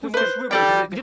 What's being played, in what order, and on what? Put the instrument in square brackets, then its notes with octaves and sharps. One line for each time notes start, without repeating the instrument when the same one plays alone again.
[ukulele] B4 C5
[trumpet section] G3 [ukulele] A4 D5 G5